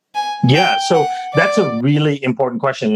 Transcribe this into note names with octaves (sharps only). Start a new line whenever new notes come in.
G#5
G5
F#5
D5